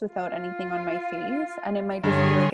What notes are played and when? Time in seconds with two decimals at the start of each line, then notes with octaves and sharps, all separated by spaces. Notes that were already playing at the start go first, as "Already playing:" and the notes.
0.12 F4
2.04 G2 D3 G#4 C#5 C6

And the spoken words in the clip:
without anything on my face. And it might just be like